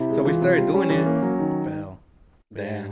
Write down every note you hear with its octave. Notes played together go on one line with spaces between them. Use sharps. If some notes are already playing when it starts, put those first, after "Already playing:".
Already playing: C3 E4
G#3
E3 F4
C3
G3
G3 C#4
E3
A#3
F#3
D#3